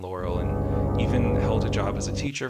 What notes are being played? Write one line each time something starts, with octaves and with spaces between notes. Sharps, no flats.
G1 C#2